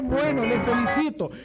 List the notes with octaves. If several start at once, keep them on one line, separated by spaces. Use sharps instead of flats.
E3
C#3 C7
D#2 C#7 D#7 F#7
C#2 G2
F#5 A#5 C6 C#6 D#6 G#6
C#5 F#5 G5 D#6 G#6 B6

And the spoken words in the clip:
bueno, le felicito.